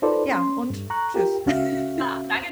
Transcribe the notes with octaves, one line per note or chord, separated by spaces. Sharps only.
D#4 F4 A4 B4 C5 D5
C#4 C6
G2
A#5 C#6 F#6
F4 G4 A#4 G5
C#2 C#4 F#4 E5 F5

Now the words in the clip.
ja, und tschüss. Ja, danke,